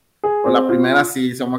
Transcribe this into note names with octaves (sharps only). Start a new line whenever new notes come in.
G#4
C4
F4